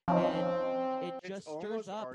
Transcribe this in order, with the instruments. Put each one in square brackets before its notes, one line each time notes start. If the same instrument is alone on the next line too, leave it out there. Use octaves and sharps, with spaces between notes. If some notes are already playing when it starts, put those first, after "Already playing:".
[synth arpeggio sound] F3 C#4 D#4 [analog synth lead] C4